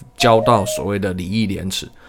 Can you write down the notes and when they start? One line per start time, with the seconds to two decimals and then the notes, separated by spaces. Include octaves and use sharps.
0.20 F5
0.31 C#5
0.41 D#5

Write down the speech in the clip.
教到所谓的礼义廉耻，